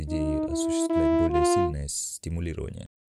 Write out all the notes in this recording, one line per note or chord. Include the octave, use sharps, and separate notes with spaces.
D#4
E4
E4
F4